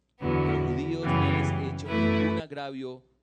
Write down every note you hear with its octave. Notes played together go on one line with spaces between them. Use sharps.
E2 D3 F#3 B3 E4
F#2 C#3 E3 G3 B3
F#2 E3 A3 E4 B4